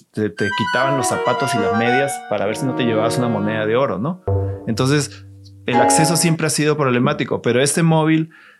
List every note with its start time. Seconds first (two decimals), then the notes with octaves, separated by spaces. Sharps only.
0.37 G6
0.51 B5
0.67 F#6
0.83 E4
0.98 F#4
1.11 A#4
1.24 B5
1.36 F5
1.56 A#3
1.72 G5
1.85 F#5
2.46 D#3 F#3 A#3 D#4
4.28 G2
5.72 C#4 E4 G#4 A#4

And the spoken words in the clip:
Te, te quitaban los zapatos y las medias para ver si no te llevabas una moneda de oro, ¿no? Entonces, el acceso siempre ha sido problemático, pero este móvil,